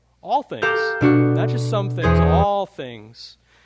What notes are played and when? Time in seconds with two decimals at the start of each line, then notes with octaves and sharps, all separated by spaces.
0.62 G4 A4 F5 A#5 D6 G6
1.01 B2 D4 F#4 F#5
2.02 E2 G#4 C5 G#6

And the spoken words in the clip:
All things. Not just some things, all things.